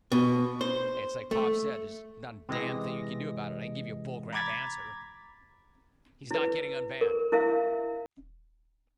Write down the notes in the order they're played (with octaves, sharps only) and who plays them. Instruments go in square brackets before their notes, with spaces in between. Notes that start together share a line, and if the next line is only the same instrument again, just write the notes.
[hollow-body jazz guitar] B2
C5
A3
[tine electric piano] C3 E3 G#3 D#5 A#6
A#5 B5 D6 G#6 A6 B6
[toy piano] E4 B4
A#4
E4 A#4 E5 F5